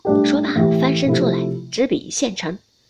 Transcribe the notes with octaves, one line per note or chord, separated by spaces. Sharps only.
A2 G3 D4 G4
A2 E3 A3 E4 G4
C3 F3 A3 E4